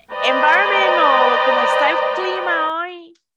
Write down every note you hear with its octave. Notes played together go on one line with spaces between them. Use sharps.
B4 C5 D5 D#5 G5 A#5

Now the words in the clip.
environment o como está el clima hoy,